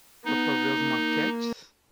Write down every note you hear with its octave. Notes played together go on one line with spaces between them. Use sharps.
B3 D#4
A#3